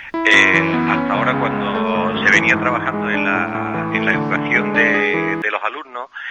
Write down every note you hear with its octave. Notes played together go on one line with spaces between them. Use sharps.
E4
F#2
E3
B3
C#4
C#2
C#3
G#3
A3
G#1
F#2
E3
G#2
G#2
G#3
D4
A2
A2
E3
A3
D3
D3
G#3
D4
G#4
E3